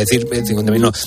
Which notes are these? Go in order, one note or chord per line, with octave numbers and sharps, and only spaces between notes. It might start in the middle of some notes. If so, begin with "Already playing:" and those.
A#4
G#3
F4